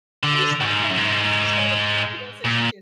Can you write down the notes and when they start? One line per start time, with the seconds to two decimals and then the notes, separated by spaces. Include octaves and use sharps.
0.23 D3
0.60 G#2
0.90 F#2
0.97 G#2
2.45 A#2